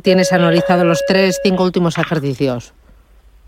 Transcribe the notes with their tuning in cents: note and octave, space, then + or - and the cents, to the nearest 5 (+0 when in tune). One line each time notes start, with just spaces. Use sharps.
C#5 +10